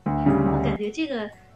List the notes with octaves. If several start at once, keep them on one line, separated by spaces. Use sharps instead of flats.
D2
C#3 G3
D2